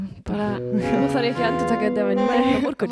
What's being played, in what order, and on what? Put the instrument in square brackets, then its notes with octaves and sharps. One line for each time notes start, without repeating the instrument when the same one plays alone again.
[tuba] B2
[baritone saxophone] C#3
[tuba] E2 [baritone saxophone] F4
[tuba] B3
[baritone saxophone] C4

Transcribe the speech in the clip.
Bara, Nú þarf ég ekki að endur taka þetta ef við nefna morgun.